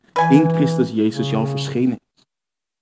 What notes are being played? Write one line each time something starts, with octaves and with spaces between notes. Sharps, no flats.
E3 B4 G#5
C#3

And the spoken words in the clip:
in Christus Jezus jou verschenen is?